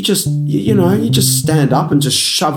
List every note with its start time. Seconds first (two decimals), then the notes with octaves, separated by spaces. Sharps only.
0.26 D3 D4
0.67 A2 C3 C4
0.98 D4
1.09 C3 C4
1.44 D#3
1.50 D3
1.71 D#3
1.92 D3